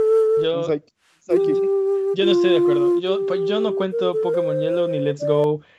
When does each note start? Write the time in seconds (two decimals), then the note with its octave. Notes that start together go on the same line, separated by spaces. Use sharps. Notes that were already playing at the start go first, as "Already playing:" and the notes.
Already playing: A4
1.30 F4
1.36 G4
2.21 F4
3.07 G4
3.92 A#4
4.03 A4
4.13 A4
4.24 A#4
4.34 C5
5.20 D5